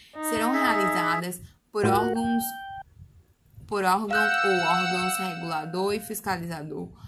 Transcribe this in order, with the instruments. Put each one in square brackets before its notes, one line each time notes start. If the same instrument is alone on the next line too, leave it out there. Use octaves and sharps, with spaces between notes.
[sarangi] D#4
[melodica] G#4 E5
[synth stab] A2 F4 [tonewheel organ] F#4 A#4 F#5
[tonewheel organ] G5
[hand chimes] F5 F#6 G6 [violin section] F#5 E6